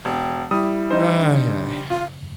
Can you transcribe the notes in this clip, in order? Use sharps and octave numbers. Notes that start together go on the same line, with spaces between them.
E1 G5
G3 E4 D#6
D#4 C5
D4
F4 F5